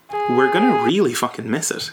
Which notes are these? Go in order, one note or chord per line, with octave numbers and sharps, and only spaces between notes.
G#4